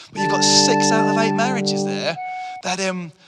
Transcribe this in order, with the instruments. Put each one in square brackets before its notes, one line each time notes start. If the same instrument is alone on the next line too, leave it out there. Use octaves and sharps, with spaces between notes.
[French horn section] D3 G3 [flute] A5
[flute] F#5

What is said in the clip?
But you've got six out of eight marriages there that, um,